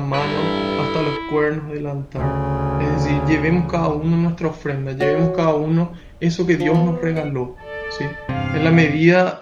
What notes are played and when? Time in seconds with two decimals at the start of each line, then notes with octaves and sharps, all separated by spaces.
0.14 G2 E4 A4 B4
2.16 D2 C#3
5.00 F#4 C#5
6.60 F3
6.74 B3
7.16 F#5
7.59 A4 D5
8.29 E2 G2 C3 F5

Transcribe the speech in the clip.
mano hasta los cuernos del altar. Es decir, llevemos cada uno nuestra ofrenda, llevemos cada uno eso que Dios nos regaló, ¿sí? En la medida